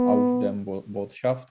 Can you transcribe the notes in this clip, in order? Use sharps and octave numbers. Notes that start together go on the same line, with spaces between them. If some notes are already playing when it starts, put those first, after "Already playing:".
Already playing: B3